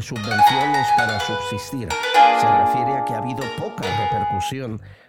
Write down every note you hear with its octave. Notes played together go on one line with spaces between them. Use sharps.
D#5
F5
F#5
G#5
B3 F4 G#4 A#5
B5
A#5
G#5
F#5
F5
B4
A#4
B4
A#3 D4 F4 G#4 D5
A#4
B3 D4 G#4 A#4